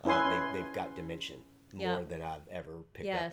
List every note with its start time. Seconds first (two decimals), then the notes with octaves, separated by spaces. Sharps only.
0.05 C#4 E4 B4 G#5 C6